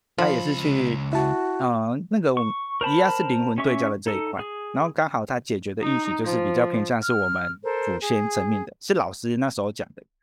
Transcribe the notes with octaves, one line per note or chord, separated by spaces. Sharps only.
C#2 F3 B5
E4 F#4 A5
C#6
A#4 C5 A5 B5
C#4 G4 E5 C#6
D#4 A4
G#4
D#4
F3
F6
A4 A#4 C5
G#4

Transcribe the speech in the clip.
他也是去，嗯，那个我一样是灵魂对焦的这一块，然后刚好他解决的议题就是比较偏向是我们祖先层面的，是老师那时候讲的，